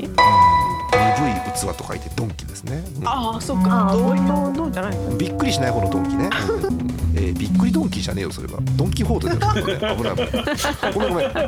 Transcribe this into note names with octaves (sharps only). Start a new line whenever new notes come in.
B5
B3
F#3
G2
C#4
B3
E2
C4
F#3
C3
D#2
A2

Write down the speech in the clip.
うん鈍い器と書いてドンキですね、うん。ああそっか。あードンドンドンじゃないの？びっくりしない方のドンキね、うん。えーびっくりドンキじゃねえよそれは。ドンキホーテだよ、ね、危ない危ないごめんごめん。